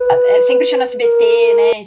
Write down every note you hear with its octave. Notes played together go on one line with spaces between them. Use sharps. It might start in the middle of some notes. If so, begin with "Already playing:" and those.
Already playing: B4
A#4